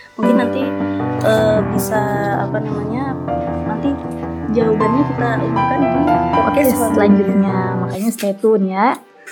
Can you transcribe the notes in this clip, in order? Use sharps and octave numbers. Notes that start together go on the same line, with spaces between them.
G3 B4 D5
G2
G2
G2
B2
B2
E2
G3
G3
C3
E3
C3
D3
F2
D3
F2
E2 D5 F5
E2
E2
E2
E2
E2
D3
E2
C3 A5 C6
C3
C3
E3
E2 G5 B5
F3
E5 G5
E2
F5 A5
E2
G2 G5 B5
G2
G2
G2
G3
G3
B2
B2